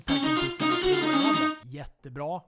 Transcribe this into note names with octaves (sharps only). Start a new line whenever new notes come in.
C#4
D#4
F4
D#4
F4
F#4
F4
D#4
C#4
D#4
D#4